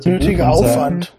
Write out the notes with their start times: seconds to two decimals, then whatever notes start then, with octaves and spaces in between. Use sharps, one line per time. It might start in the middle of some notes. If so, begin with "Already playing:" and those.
0.21 C#2
0.35 B1
0.52 G#1
0.66 C4
0.89 F3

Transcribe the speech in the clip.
zu Nötiger Buch sag- Aufwand.